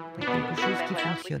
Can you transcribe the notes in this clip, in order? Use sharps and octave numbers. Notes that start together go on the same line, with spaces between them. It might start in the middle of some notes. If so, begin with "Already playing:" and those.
Already playing: E3
D4
B2 B3
E4
B2 F#4
E4